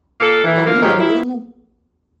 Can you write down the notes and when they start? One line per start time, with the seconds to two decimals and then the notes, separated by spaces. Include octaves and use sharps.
0.21 A#2 A#3 A4
0.44 E3
0.66 D3 A#3 F4 A#4
0.83 G#2 D#3 F3 F#3 G4
1.00 E4